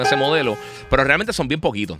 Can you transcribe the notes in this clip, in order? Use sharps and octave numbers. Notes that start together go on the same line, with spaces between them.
G#4 G5 G#5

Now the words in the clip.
ese modelo, pero realmente son bien poquitos.